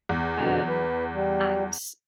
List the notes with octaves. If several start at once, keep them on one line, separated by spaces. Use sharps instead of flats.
E2
F2 B2 D3
B4
G3